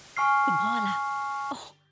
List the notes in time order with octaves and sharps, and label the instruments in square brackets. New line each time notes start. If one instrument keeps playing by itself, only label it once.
[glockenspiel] G#5 C#6 F6 C7